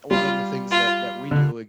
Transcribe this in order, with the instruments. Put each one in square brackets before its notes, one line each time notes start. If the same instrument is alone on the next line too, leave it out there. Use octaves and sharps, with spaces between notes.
[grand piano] G3 [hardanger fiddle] F4
[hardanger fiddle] F4
[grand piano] D3